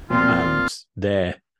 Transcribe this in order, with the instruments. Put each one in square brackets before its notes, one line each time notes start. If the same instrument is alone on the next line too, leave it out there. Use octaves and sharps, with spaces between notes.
[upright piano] A#2 F3 C4 [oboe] F4